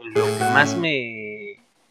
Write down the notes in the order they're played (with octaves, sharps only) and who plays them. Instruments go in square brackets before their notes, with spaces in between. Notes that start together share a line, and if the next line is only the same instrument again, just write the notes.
[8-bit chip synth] A2 [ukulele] G#4
[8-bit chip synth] A2 [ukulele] F#4
[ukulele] C#4